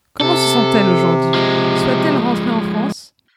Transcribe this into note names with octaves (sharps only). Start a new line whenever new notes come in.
C3 A4
F3 G#3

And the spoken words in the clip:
Comment se sent-elle aujourd'hui? Souhaite-t-elle rentrer en France?